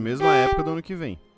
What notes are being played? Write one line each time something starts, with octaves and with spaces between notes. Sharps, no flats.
G4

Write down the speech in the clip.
mesma época do ano que vem.